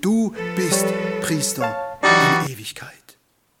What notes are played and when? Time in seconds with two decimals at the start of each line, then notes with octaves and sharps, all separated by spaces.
0.34 F3 A4 B4
0.72 G3 C#5
1.61 C#5 F5 A5
2.03 E3 F#3 G3 D4 D#4 F#4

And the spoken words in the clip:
Du bist Priester in Ewigkeit.